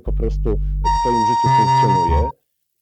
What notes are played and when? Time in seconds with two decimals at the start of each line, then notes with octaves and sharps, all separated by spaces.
0.06 G1
0.84 A#5
1.46 C3
2.08 D2